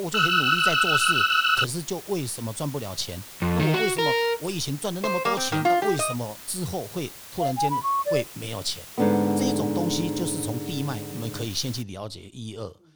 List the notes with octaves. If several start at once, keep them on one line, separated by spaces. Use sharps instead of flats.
E6 F#6
F2
D#3
F#4
A#4
C5
A#3
C4
D#3
F4
G4
D#5
F5
G#5
B5
C#6
D5
G#2 D3 B3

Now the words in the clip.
我就很努力在做事，可是就为什么赚不了钱？那我为什么我以前赚了那么多钱，那为什么之后会突然间会没有钱？这一种东西就是从地脉，我们可以先去了解一二，